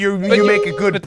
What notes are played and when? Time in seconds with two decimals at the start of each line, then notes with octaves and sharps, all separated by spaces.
0.23 D5
0.29 C5
0.35 G#4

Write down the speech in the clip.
you you make a good But point.